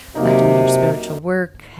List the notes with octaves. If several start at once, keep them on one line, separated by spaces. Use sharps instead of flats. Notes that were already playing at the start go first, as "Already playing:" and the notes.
C3 F#3 A#3 D#4